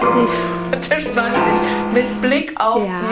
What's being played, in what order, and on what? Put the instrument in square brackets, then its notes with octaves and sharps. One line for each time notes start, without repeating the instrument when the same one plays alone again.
[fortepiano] A1 G3 B4 [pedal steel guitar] F3 C6 [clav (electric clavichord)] A#3 E4
[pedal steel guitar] G#3 [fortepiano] B3 [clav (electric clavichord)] B4
[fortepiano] A1 F3 G5 [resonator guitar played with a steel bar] G#2 A5